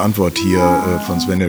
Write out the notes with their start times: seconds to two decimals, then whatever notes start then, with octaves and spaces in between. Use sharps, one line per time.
0.33 E4
0.56 C#4
0.81 G#3
1.06 B3